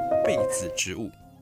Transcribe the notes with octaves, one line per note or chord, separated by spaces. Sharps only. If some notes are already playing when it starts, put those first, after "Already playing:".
Already playing: F5
D#5
C#5
C5